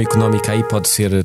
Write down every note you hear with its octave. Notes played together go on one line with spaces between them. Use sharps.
G#4 A#4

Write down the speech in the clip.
económica aí pode ser